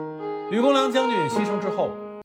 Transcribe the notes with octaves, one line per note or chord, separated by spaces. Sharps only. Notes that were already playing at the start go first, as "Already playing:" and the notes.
Already playing: D#3
G#4
G#4
A#4
A#3
G#3 G#4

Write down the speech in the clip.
吕公良将军牺牲之后，